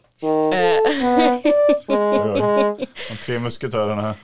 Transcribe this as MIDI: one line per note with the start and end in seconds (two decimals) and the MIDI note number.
0.23 0.50 51
0.59 0.87 69
1.01 1.32 59
1.44 1.73 74
1.89 2.25 56
2.39 2.68 56